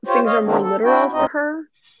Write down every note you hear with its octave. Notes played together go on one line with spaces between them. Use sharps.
F4 G4 C5 C#5
C#5 D#5 F5
D#3 F#3 A#3 C4 D4
A4
D4 E4 F#4 G5
D2 C4 D#4 D#5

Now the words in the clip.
things are more literal for her.